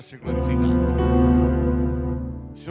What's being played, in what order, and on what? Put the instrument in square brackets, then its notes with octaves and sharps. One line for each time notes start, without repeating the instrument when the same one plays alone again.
[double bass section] F1 D2 C3 F3 B3